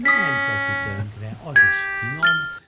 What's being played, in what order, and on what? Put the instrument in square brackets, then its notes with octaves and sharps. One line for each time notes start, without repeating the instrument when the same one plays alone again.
[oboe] C#4 [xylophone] D#6 B6
[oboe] G4 [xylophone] G#6
[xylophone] F6 A6 G7